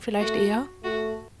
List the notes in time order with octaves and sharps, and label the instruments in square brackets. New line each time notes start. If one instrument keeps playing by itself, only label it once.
[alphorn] A3 [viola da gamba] F#4
[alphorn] A3 [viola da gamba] F#4